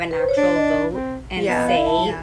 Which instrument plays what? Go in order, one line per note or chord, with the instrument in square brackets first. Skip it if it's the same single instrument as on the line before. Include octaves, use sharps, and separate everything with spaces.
[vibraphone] B4
C5
C#5
[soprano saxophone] D4 [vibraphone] D5
[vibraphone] D#5
[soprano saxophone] C4
[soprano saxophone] B3 [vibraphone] D#5
[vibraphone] F5
[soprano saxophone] E4
[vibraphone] A5